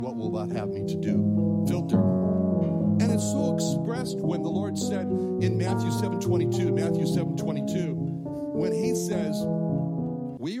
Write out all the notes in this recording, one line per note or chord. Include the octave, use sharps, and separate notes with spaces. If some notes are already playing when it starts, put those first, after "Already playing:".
Already playing: A#3
F3
G3
E3
G#2
E3
C#3
F#2
G#3
E3
G#2
G#3
E3
C#3
G3
D#3
G2
B3
F#3
A2
A#3
G3
A#2
G3
E3
C#3
G#3
E3
C#3
D4
A3
F3
G#3
E3
C#3
B3